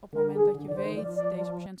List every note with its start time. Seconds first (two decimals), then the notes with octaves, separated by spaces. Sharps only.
0.13 D3 A#4
0.34 G#4
0.55 D3
0.68 D5
0.72 D3 C5
0.84 D#3
0.95 F3 D5
1.16 D5
1.37 D5